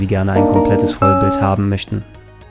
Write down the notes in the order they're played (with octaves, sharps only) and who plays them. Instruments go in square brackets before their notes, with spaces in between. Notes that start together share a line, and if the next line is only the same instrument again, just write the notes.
[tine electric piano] A#3 D4 D#4
[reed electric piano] A#4
[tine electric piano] C#4 [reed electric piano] E6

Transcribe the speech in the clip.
die gerne ein komplettes Vollbild haben möchten.